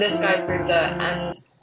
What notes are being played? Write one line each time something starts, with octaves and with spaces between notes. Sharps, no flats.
F3 E4
D2
F3